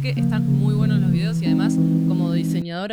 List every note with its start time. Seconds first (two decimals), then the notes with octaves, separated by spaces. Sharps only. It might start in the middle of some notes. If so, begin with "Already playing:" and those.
Already playing: C#3
0.17 F3 A#3
0.48 C#3
0.81 F3 A#3
1.13 E3
1.46 G#3 C4 D#4
1.78 E3